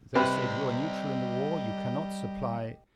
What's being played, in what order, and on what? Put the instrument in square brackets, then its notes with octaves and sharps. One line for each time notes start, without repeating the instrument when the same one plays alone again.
[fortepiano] C3 [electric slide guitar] G3 C5 D5 [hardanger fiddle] G4 D#5 [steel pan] B4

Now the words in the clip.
They said, You are neutral in the war. You cannot supply